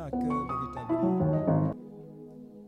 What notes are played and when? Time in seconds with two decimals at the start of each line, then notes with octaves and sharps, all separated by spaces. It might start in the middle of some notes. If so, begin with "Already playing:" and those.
0.13 B3
0.30 C#6
0.49 D#6
0.77 A5
0.89 E4
1.03 F#3
1.20 D#2
1.33 D#5
1.48 G#1